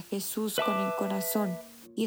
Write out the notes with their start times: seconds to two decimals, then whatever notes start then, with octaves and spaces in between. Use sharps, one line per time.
0.58 B4 E5 A5 D6